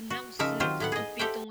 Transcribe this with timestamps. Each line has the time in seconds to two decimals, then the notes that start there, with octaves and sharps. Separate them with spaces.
0.10 F#4
0.39 C#3 F3 D#4 A#4 E5
0.60 D#3 F#3 C4 F4 G4 C5
0.80 A2 B3 F#5
0.92 G#4 D#5
1.19 G4 A4 C5 E5 F#5 G5